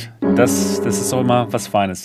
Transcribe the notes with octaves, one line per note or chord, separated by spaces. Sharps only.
G2 G3 G#3 C#4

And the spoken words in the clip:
Ja. Das, das ist auch immer was Feines.